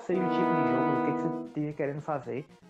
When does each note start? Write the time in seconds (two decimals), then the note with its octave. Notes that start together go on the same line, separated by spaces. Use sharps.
0.12 D#3 B3 E4